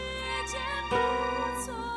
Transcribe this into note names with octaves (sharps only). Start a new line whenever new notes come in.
A#5 D6
B3 A#4 B4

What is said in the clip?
间不错